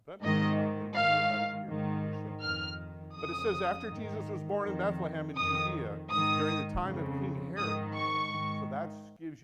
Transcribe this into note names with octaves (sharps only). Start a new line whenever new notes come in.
G#2 D#3 D#5
G#2 D#3 F5
G#2 D#3
F2 D#3 F6
F2 C#3 D#6
G#2 D#3
F2 D#3
F2 D#3 D#6
G#2 D#3 D#6
F2 C#3
G#2 D#3 D#6
C#6
G#2 D#3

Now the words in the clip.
but maybe not, maybe only about a year or so. But it says, after Jesus was born in Bethlehem in Judea during the time of King Herod. So that gives